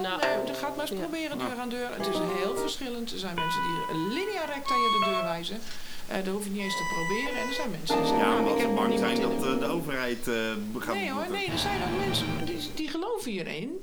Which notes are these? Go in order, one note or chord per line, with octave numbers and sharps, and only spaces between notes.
C3
E3 G4
D#4
F4
D#4 A#4
B4
C#6
E5
B5
B4
D#1 A#3 D4 D#4 A5
A#1 D#2 A2 E3 G5